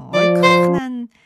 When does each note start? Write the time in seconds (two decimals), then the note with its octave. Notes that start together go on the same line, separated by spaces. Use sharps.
0.14 F3 D5
0.43 C5